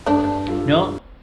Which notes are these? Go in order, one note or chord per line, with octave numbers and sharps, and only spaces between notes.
G2 A3 D4
G3 F4 A4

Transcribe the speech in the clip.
¿no?